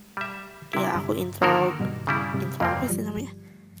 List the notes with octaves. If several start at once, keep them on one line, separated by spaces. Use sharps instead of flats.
G3 E5
C3 E4
D3 D#3 A#3 F#4 A4 A#4
C#3 G3 E4
F2 A#3 C4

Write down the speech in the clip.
ya aku intro intro apa sih namanya?